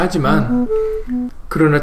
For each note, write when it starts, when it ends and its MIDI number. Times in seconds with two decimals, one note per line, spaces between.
0.25 0.41 56
0.48 0.66 59
0.68 0.97 69
1.08 1.26 59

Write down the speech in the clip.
하지만 그러나